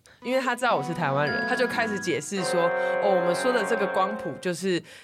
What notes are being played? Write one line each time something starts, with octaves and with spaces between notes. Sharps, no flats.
B3
F#3 B3 F#5
A3 F5 F6 G#6
G#2
F#2 C#3 F#3 C4 C#4 C5